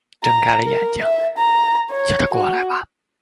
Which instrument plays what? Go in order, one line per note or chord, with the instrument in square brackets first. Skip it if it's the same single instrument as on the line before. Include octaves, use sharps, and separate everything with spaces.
[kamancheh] A#5
A#4
E5
A#5
C#5
F#4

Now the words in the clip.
睁开了眼睛，叫他过来吧。